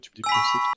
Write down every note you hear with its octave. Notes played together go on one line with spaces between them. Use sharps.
G#5 B5 C#6 E6 B6